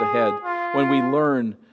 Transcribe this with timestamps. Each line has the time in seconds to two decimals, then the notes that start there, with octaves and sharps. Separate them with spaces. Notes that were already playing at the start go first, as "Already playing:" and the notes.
Already playing: G#4
0.43 F4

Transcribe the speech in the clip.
ahead, when we learn